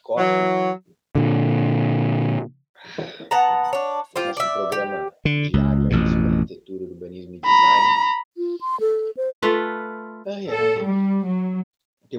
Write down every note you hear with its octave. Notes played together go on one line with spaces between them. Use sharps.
E3 F#3
A#2 D3
B3 F#5 A5 A#5
D4 C#5
F4 G4 C5
D5 E5
G4
D3
C#2
A1 F2 B2
A#5 B5
F4
C6
A4
C5
A3 F4 B4
A4
G3
F#3